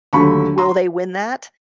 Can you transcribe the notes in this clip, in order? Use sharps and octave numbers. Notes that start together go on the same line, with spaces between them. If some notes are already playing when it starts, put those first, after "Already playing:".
D#2 D3 F#3 A3 B5 C#6
A#5 C6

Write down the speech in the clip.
will they win that?